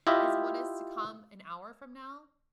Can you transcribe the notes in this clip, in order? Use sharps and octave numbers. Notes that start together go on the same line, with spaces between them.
E4 F4 G4 D#5 E5